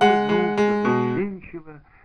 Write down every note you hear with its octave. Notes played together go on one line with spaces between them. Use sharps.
G#3 F#5
G#3
G#3
B2